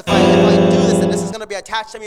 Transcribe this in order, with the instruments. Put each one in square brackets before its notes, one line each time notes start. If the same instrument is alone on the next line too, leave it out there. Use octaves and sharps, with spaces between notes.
[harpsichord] E2 G2 E3 F3